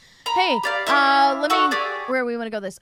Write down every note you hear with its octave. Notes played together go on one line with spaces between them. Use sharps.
A#5 B5
G4 D5 F5
E4 E5 F5 D6
F#4 A4 F#5 E6
G4 G#4 D5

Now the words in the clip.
Hey, uh let me where we want to go this.